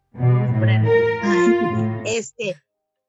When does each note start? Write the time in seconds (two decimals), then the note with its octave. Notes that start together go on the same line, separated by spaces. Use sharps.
0.18 B2
0.53 A2
0.87 A#4
1.22 F4
1.71 A2